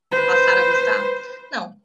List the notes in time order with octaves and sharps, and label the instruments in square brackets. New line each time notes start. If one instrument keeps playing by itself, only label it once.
[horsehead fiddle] B4 C5